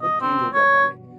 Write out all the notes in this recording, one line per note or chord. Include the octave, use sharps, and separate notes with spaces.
D#5
C4
C#5